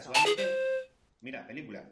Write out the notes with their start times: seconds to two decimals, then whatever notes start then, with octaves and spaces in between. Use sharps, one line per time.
0.15 A5
0.26 G#4
0.37 C5